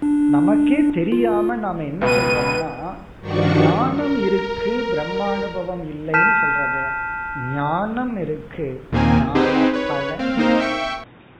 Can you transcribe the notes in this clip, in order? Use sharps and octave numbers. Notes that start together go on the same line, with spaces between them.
D4
F4
C#2 B2 B4 D#7
G2 D#3 F3 D4 F#4 C#6
A#4
A5 F6 G6 B6 D#7 E7
D#2 A#2 D#3 A#3 C4 G#5
C4 D#4 G4 G#4 B4 C5
B4 C#5
C4 F5
A#3 C4 D#4 A#4 C5 F5
E5 G5 C#6